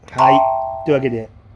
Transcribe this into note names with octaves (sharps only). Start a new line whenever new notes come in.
E5 G5 A5 A#5 C6 C#6